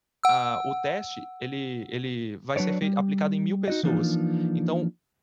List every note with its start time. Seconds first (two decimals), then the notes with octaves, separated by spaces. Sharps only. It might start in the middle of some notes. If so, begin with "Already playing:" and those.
0.24 F#5 E6
2.56 F#3 D4 B4 C#5 D5
2.82 G3
3.68 D#4 F#4 D#5
3.83 E3 F3 A#3 D4 D#4 F4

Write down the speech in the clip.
a, o teste ele, ele vai ser aplicado em mil pessoas. Então,